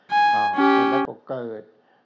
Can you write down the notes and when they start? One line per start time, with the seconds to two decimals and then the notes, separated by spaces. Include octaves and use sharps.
0.11 G#5
0.55 C#4 G4